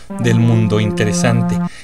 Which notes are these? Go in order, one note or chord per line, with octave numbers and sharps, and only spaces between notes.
G3
F3
E3
F3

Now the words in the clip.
del mundo. Interesante